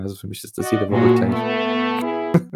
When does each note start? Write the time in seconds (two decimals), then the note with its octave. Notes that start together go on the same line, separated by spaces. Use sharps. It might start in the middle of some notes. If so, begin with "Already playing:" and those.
0.60 F#4 D5 D#5
0.90 G2 A#2 F#3 G#3 F#4
1.28 A3 B3
2.02 E4 G#4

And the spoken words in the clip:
Also für mich ist das jede Woche gleich.